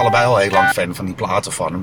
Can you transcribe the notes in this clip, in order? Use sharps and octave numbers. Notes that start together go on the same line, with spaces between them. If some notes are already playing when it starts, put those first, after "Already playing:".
Already playing: G4
D4 G4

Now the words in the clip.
allebei al heel lang fan van die platen van hem...